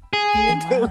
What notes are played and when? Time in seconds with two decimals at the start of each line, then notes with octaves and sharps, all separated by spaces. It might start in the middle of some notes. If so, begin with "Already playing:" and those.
0.13 G#4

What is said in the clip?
Iya